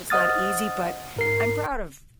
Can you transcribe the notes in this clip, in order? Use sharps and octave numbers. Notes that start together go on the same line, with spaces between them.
C5 D#5 F#5 D#6 F6 A6
G#2 A#4 C7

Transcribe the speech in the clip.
It's not easy, but I'm proud of